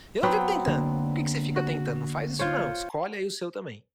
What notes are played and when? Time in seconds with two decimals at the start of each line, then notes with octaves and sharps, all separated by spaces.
0.23 F#3 B3 C4
0.67 D3 A#3 D4
1.56 F#4
2.39 F4 C5 C#5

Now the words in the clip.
Eu não fico tentando. Por que, que você fica tentando? Não faz isso não. Escolhe aí o seu também.